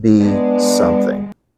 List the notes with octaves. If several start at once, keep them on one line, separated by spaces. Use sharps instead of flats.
G#3 B3 D4